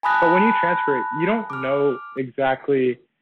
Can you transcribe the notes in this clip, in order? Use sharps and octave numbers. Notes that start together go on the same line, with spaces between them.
G#5 A5 B5 D#6 F#6 A#6
D6 F6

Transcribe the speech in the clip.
But when you transfer it, you don't know exactly,